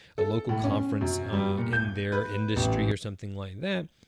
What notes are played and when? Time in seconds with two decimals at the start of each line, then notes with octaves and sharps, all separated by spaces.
0.18 A4
0.49 A2
0.64 C#4
1.01 F#2
1.33 G3
1.58 A#2
1.73 G6
2.12 B4
2.57 A1